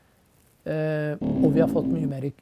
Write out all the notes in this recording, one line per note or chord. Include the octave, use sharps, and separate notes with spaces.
D1
C2
F1
A1
C2
F1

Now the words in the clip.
Uh, og vi har fått mye mer